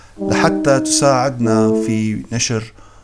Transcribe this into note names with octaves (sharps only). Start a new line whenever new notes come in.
G3 D#4
A3 E4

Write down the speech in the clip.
لحتى تساعدنا في نشر